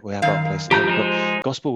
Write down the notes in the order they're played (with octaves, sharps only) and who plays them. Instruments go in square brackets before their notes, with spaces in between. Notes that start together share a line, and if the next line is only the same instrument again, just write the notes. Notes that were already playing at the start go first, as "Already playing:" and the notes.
[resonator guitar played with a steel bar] F#2 D#3 F5
[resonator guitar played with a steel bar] F3 [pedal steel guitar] G4 A#5 G6
[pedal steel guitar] G#3 D#4 C5